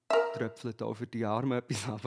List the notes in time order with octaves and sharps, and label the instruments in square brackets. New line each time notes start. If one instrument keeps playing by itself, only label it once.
[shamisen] A#4 E5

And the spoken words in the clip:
tröpfelt auch für die Armen etwas ab.